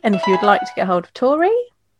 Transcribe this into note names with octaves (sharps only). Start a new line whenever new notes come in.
E5
B5
G#4
F#5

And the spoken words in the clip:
And if you would like to get hold of Tori,